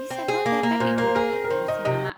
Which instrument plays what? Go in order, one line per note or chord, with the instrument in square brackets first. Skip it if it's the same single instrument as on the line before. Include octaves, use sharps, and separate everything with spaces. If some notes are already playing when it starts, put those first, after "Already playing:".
Already playing: [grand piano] C5
[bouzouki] C4
G#4
A#3
A#3
[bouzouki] A#2 [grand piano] C5
[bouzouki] A#3 [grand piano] A#4
[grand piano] C5
[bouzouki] G#4 [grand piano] A#4
[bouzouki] C4
[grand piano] A#4
[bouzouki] D#3 [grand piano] C5
[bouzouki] D#3 [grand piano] D#5
[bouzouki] C3 [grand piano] D#5